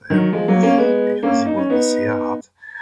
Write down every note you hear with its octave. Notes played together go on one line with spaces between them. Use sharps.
D#3 F#3
F3 G#3
F#3 A#3
A#3 C#4
G#3 B3
A#3 C#4
D#4
C#4
B3 D#4